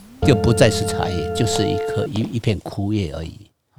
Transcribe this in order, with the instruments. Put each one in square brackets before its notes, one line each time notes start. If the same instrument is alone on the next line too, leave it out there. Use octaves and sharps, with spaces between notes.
[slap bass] F2 G#2 G3 [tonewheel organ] A4 F5